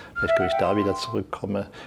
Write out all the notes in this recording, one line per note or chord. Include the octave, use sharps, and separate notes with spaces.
F6
E5
F#5
G5
C6